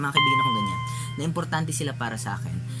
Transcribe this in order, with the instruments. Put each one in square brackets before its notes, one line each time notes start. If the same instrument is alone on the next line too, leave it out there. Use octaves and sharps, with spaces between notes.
[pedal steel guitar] C6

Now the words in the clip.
mga kaibigan akong ganyan, na importante sila para sa akin.